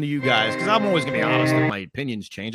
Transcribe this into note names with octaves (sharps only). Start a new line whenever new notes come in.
C3 D#3 C5
C5
C3 D#3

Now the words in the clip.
to you guys? Because I'm always going to be honest if my opinions change.